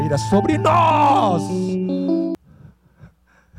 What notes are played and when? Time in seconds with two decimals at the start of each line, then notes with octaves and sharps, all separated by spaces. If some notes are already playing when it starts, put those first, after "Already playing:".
Already playing: A2 A5
0.13 A2
0.32 G3 G5
0.52 A2
0.71 A2 A5
0.91 D4
1.10 D4
1.30 G3
1.49 F#3
1.69 F#3
1.89 C#4
2.08 E4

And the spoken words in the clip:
ira sobre nós.